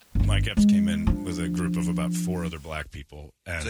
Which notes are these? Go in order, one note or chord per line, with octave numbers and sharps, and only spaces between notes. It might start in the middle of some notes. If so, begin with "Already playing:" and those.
G1 D#3
G#3
F3 D4